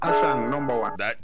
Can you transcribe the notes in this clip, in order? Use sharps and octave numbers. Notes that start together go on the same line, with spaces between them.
D4 G#4 E5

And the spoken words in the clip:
I sang, number one. That